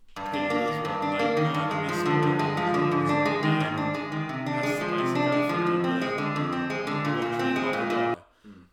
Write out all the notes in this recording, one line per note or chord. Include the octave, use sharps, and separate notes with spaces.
G2
D4
A#3
D#3
G2
D4
A#3
D#3
G2
G#3
F3
D3
G2
G#3
F3
D3
G#2
D4
G#3
D#3
G#2
D4
G#3
D#3
C3
D4
G#3
F3
C3
D4
G#3
F3
F2
C4
G#3
D3
F2
C4
G#3
D3
A#2
A#2
C4
G#3
A#2
A#2